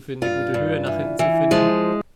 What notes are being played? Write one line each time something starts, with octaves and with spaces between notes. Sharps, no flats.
G2 F4
G2
E3
E3
F3 G#3